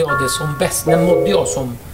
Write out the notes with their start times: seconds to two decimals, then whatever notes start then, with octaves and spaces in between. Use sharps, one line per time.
0.08 C#6 F6 A6
0.86 E4 A#4 C#5 F5 C#7
1.08 G#4 B4 C5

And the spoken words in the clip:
jag det som bäst? När mådde jag som